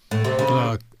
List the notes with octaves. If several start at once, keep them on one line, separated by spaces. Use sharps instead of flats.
A2
C3
C#3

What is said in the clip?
Dla